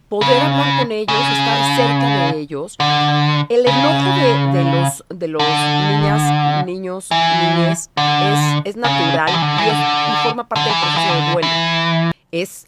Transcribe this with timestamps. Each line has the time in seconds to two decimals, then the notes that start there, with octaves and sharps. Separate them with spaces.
0.21 C#3
1.08 C#3
2.80 D3
3.67 C#3
5.39 D3
7.11 E3
7.97 D3
8.84 C#3
9.27 D3
9.34 E3
9.42 D3
9.58 E3
9.69 D3
10.56 D3
10.70 E3
10.82 D3
10.96 E3
11.09 D3
11.42 E3